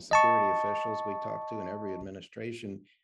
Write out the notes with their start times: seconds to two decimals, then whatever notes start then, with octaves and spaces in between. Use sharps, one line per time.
0.11 D#5 A5 C#6